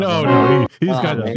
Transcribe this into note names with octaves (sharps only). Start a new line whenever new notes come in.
F#3 C#4 F#4 C5